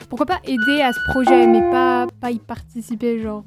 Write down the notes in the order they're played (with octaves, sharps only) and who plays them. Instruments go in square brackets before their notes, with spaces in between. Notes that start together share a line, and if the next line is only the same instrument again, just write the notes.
[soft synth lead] F#6
[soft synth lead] F4 [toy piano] G5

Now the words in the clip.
Pourquoi pas aider à ce projet, mais pas, pas y participer, genre.